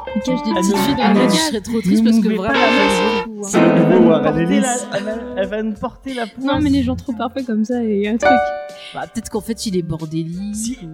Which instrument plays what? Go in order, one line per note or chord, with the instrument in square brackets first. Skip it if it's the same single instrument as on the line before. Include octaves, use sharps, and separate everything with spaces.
[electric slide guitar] C5
D4
E4
C#3 F#3 C#4 F#4 D5 A5
G#3 A#3 A4 C5 F5 G#5
G2 B2 F3 D4 B4 D#5
[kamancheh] D4 C5 [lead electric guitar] A#4 A5
[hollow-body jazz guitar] G#3 A3 B3 C4 D#4
[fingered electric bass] A1 F2
[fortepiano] D5 F#5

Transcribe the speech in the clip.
Il cache des petites filles dans le Arrête, je serais trop triste Ne parce que m'ouvrez pas la vraiment masque. beaucoup. hein. C'est le nouveau Warren Ellis. la, elle, va, elle va nous porter la poisse. Non, mais les gens trop parfaits comme ça, il y a un truc. Bah, peut-être qu'en fait il est bordélique.